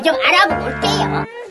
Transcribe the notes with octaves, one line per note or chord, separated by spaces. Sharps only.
C5
D5
D#5
D2 F5
D3 G3 F5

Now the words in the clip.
좀 알아보고 올게요